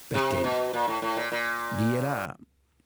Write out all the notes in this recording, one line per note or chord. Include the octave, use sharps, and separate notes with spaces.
C3
B2
A#2
A2
A2
A#2
A#2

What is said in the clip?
pequeño. Y era